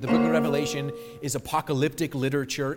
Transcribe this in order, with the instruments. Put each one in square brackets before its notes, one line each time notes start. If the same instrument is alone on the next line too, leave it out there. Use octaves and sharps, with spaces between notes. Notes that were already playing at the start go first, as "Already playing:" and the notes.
[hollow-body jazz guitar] A#3 C#4 F#4 C5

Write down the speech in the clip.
the book of Revelation is apocalyptic literature.